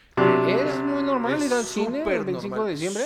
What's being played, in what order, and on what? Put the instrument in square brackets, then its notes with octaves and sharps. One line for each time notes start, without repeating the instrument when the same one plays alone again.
[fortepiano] C3 F#3 D4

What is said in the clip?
Que ¿Es muy normal ir al cine el súper 25 de normal, diciembre?